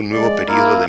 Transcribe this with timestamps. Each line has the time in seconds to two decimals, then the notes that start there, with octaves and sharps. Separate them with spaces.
0.12 F2 G#3 D5
0.48 A#3 E4 F4 A#4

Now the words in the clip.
un nuevo periodo de